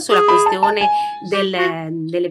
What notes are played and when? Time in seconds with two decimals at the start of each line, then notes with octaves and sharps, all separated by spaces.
0.11 G#4
0.28 B5
0.46 A5
0.63 A5
0.81 G#5
1.33 G4
1.59 F#4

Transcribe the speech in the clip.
sulla questione del, delle